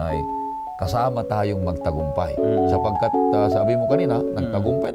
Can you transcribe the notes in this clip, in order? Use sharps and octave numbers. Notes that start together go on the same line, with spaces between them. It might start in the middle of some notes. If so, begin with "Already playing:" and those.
C#4 G#4 A5
A5
F#5
C#4 G#4 C#5
B4
C#5
B4
C#5
C#4 G#4 C#5
G#5
C#5
D5
C#4 F#4 A4 E5
F#5
A5
G#5
C#4 F#4 A4 F#5
E5
C#4 F#4 A4 C#5
C#5
C#4 F#4 A4 E5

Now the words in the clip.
ay kasama tayong magtagumpay. Sapagkat ah, sabi mo kanina, nagtagumpay